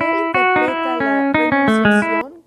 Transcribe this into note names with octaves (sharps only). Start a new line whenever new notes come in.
E4
F#4
D#4
E4
C#4
D#4
C#4
A3
G#3
E4